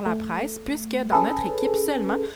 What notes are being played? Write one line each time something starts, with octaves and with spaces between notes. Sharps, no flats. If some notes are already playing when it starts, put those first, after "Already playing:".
A3
C#4 G#4 A4 B4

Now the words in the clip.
la presse, puisque dans notre équipe seulement,